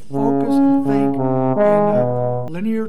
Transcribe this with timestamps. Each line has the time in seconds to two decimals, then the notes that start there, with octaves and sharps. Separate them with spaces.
0.12 C#3
0.47 C#4
0.85 C#3
1.16 C3
1.56 G#3
1.94 B2